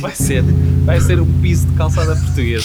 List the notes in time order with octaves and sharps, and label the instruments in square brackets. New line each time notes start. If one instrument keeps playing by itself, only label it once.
[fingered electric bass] B1 F2 C#3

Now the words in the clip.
vai ser. Vai ser um piso de calçada portuguesa.